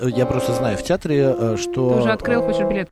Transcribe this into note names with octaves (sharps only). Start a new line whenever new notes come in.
F2 G#2 C4 C#4 C5 D5
F4
E3 C5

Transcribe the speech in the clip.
я просто знаю в театре, а, что... Ты уже открыл, хочешь билет